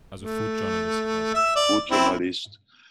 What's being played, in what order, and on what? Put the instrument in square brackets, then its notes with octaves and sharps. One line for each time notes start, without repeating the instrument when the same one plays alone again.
[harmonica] A3
E5 E6
D5
C4 E4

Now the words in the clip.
Also Food Journalist quasi. Food Journalist,